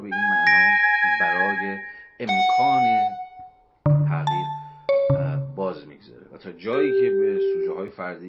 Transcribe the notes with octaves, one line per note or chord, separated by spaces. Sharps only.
G#5
A#6 D7
F#5
D3
A5
C#5
C#3
G4